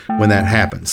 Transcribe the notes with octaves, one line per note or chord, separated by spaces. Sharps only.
A3 G5
F2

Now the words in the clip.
when that happens.